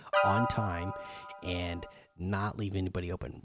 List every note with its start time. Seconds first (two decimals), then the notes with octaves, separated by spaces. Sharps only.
0.13 D5 G5 B5 D#6 F6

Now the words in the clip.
on time and not leave anybody open.